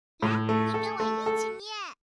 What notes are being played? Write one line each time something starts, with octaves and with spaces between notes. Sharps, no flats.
A2
A3
A4
A3
A4